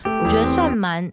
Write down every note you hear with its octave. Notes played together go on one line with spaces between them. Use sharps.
A3 G4
E2
C4